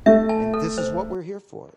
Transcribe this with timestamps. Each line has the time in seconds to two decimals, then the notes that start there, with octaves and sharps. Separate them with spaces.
0.06 A3 E5
0.29 A5
0.54 A4
0.78 C5